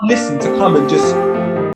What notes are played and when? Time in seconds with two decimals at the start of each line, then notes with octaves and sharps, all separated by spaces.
0.09 A#3 D4
0.40 A3 C4 G4
1.03 F3 A3
1.34 F3 A3
1.45 F3
1.56 D#3 G3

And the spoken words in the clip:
listen to come and just